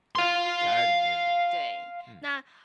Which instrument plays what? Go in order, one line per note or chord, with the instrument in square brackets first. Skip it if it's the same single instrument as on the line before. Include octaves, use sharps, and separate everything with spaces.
[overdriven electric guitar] F5 C6